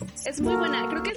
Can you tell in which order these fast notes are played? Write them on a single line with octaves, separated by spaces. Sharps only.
A#3 F#4 A#4 A4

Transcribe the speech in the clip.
Es muy buena, creo que es